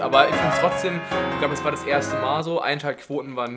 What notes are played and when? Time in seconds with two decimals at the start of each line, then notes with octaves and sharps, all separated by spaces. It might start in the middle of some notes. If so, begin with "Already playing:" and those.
Already playing: A2 E3 G#3
0.13 C5 D#5
0.32 F#2 C#3 G#3 C#4 C#5 E5
0.42 D#5 F#5
0.52 C#5 E5
0.72 C#5
1.11 E2 C#3 F#3 C4 C#5
1.32 C5
1.51 C5
1.90 G#2 E3 G#3 C4 C#5
2.10 C5 D#5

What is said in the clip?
Aber ich finde es trotzdem, ich glaube, das war das erste Mal so, Einschaltquoten waren